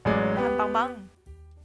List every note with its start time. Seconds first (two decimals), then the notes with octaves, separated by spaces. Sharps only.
0.05 A1 F#3 G#3 D5
0.36 B3 G4 B4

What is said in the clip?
它很棒棒。